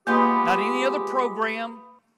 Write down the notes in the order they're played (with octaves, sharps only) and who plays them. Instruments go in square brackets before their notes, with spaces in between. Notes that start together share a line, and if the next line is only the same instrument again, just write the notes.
[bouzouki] G#3 B3 F4 [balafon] A#3 [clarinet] G4 [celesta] B4 B5 D#6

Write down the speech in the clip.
not any other program,